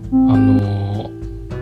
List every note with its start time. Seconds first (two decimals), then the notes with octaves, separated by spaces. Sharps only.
0.12 C4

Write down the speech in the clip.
あの